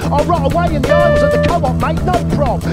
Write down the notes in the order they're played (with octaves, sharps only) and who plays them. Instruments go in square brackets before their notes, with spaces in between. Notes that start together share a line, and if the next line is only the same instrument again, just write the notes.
[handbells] D5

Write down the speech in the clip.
I'll rot away in the aisles of the co-op, mate, no prob.